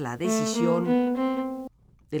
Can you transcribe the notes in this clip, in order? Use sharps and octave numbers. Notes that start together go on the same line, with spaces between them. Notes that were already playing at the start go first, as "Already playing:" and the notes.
A3
A#3
B3
C4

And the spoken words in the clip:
la decisión de